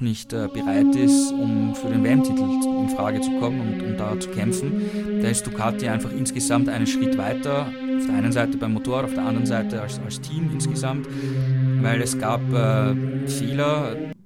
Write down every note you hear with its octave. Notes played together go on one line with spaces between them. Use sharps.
C#4
C4
F#3
G#3
C4
C#4
C4
C#4
C4
G#3
C3
D#3
C3
C#3
C3
C#3
D#3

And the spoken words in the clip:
nicht äh, bereit ist, um für den WM-Titel in Frage zu kommen und um da zu kämpfen. Da ist Ducati einfach insgesamt einen Schritt weiter, auf der einen Seite beim Motor, auf der anderen Seite als, als Team insgesamt, weil es gab äh, Fehler,